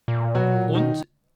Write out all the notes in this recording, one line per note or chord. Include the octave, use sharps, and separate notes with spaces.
A#2
B2 F#3 F#4
A#2
B2 D#3 D#4